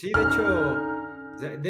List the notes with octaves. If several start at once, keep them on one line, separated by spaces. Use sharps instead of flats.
D3 C#4 D#4 F6